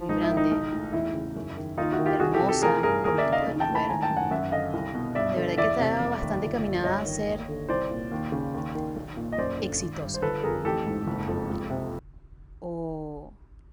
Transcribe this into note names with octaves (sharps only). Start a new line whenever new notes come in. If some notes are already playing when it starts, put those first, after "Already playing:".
Already playing: F3
G#2 D#4
E4
D#3
D#4
B1
A2
E2 E4
C#3
F#2
D#3
D#2 D#4 F4
E4 F#4
D#3
F4 G4
C2 F#4 G#4
G4 A4
C3
G4 A4
A1 G#4 A#4
G2 G#4 A#4
D#2 G#4 A#4
D5 E5
C#3
D#5 F5
B1
G5 A5
A2
A5 B5
G#1 G#5 A#5
G5 A5
F#2
F#5 G#5
F#2 E5 F#5
D3 D#5 F5
C2
B2
G2 D5 E5
D3
E2 D5 E5
C3
F1
D#2
G1
G2
G2 C#5 D#5
D#3
D#2
D3
C2 C5 D5
A#2
D#2
C#3
D#2
D#3
B1
A#2
D#5
F#2 C5 D5
D3
G#1
G2
C5
G1 A4 B4
F2 G#4 A#4
A1 G4 A4
G#2
F#1
F2
C#2
C3